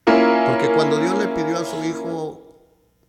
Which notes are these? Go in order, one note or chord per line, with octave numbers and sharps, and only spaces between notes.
A#3 C#4 E4 F4 A#4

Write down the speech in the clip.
Porque cuando Dios le pidió a su hijo,